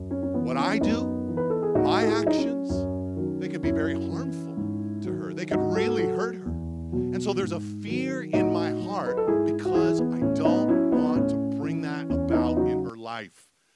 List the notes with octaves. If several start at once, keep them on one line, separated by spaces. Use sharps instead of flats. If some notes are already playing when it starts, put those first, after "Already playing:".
Already playing: F#2
C#4
C#4
E3 B3
C#4
C#4
F#2 B3 D#4
E3
B4
A4
G#4
A2 D#4 F#4
A4
E4 G#4
F#3 D#4
C#4
F#2 C#4
D#3 F#3
F#2 C#4 E4
E3
G#2
D#3 F#3
G#2 D#4 F#4
F#4 A4
F#3 F#4 A4
E2
B2 F#3
G#2
D#3 F#3
A2 D#4 F#4
F#3
B4
A4
G#2 E4 G#4
F#4
E3 E4 G#4
B3
A2 C#4
B3 D#4
F#3 C#4 E4
B3 D#4
A2 C#4
E3
E2 C#4
E4
B3 D#4
C#3 F#3 D#4 F#4